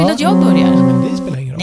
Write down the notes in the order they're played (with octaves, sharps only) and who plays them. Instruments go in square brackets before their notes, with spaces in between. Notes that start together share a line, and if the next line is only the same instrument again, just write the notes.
[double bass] F#3 C4